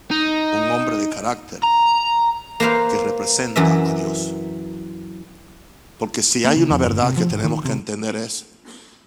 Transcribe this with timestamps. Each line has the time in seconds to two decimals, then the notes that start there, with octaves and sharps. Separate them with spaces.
0.11 D#4
1.64 A#5
2.60 A#3 B4 C5 F5
3.56 F#2 E3 E5
6.45 A#3
6.57 C#3
6.70 F2
6.87 G1
7.03 C3
7.18 F3
7.30 G#1
7.44 D#3
7.65 C3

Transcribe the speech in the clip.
un hombre de carácter que representa a Dios. Porque si hay una verdad que tenemos que entender es